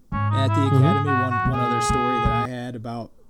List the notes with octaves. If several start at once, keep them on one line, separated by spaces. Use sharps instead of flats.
G#2 C#4
D#4
E4
G#4
G#4
F#4
F#4
B2
A#2 G#4
B2
A#2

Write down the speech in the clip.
at the Mhm. academy. One one other story that I had about